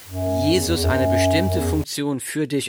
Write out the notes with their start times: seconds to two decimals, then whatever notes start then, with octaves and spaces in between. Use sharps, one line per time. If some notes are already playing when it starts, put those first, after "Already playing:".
0.08 F#2
0.53 E2
0.68 E2
0.84 F#2
1.43 F#2
1.56 E2